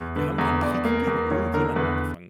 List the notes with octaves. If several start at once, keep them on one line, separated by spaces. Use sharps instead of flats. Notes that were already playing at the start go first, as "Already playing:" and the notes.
Already playing: E2
D3 B4
E2 A#5
E2 D5
A#3
E2
E2 C#5
D3 A#4
E2 B4